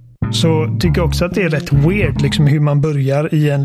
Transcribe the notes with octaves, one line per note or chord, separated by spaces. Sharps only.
A2 C3 G3
E1 C#2
F3
A1 B2
A1 D2 G#2
E1 G#3 A3